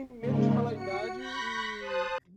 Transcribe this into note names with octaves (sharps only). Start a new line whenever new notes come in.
G#2 C#3 G#3 A#3
F#4 C#7
B5 C#6 F#6 G6 A#6 B6
C5 A5 D#6 F#6